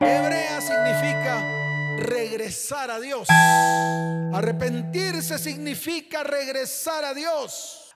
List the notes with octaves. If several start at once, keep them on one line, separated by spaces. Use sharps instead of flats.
D3 D4 C#5 F5 G5 B5
E5 F#6
E3 G5 A5 G#6 B6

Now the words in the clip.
hebrea significa regresar a Dios. Arrepentirse significa regresar a Dios.